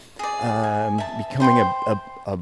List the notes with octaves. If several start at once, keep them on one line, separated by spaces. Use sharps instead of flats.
G#4 D5
G#5
E5 A5
C5 G5 B5 C6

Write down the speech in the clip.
um, becoming a, a, a,